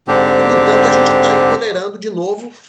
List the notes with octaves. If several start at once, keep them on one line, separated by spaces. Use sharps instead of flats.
G#2 D3 C4 D4 G4